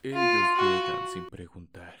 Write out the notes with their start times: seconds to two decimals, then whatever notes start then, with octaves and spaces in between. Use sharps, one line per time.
0.13 F4
0.56 F#4